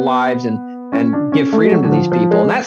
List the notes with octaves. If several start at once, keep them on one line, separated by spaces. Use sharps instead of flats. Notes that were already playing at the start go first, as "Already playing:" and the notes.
Already playing: B3
C#4
D4
C#4
A3
G#3
F#3
D3
F3
F3
G#3